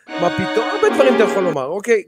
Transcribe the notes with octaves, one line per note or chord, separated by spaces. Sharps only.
D#4 C#5 F#5
A#3 C#4 F4 G4 G#4